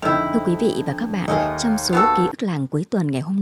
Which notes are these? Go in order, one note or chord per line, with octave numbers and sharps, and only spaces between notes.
F2 D3 D#3 E4
D#2 A3 G#4 A#4 D#5
B3 F#4 A4